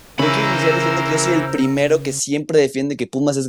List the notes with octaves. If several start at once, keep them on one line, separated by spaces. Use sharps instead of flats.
C#3 E3 A#4 C5 B5 E6